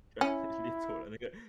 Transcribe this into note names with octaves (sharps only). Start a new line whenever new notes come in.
C#4 E4